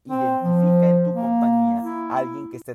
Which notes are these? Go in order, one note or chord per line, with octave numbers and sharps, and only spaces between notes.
C4
F3
A#3
E4